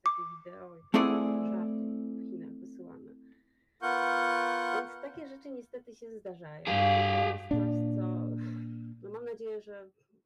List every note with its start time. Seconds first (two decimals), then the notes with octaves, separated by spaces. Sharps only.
0.06 D6
0.94 A3 C4 E4 G#4 D5 F#5
3.82 B3 F4 A#4 F#5 C#6 G6
6.67 G2 G4 G#4 F5
7.51 A#2 D4